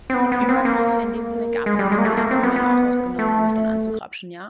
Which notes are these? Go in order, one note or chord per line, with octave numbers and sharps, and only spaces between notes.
C4
B3
B3
C4
A#3
G#3
G3
G#3
A#3
A3
A#3
C4
B3
B3
A3